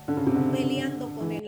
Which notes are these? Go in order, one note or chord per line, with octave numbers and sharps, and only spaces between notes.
D3
C#3
C3
D3
E3